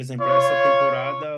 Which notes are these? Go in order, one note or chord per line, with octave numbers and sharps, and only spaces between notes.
F4 C#5